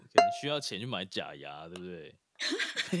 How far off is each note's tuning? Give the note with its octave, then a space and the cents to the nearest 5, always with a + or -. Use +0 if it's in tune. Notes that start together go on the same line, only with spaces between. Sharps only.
F5 -10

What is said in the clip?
可能需要钱去买假牙，对不对？